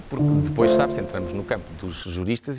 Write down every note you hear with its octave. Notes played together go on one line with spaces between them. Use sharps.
D3
A3 F4 C5